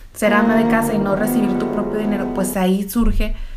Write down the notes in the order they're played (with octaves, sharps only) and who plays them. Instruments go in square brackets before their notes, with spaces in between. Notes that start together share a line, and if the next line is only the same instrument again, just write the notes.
[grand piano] F3 G3 [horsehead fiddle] A#3
[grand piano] D3
D#3
D3
D#3
D#3
D3 E3
[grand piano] D#3 F3 [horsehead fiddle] B3
[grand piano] F3 G3
F3 G3
G#3
A3
F#3 G#3
[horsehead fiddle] B3